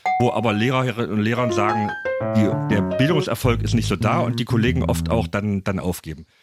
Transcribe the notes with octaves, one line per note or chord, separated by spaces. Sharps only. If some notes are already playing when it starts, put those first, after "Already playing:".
F#5
D#5
F4
G#5
G6
C5
A2
D3
F#2
D#5
F#3
G#1
A#2
C3
E2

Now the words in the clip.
wo aber Lehrerinnen und Lehrer sagen, die, der Bildungserfolg ist nicht so da und die Kollegen oft auch dann, dann aufgeben.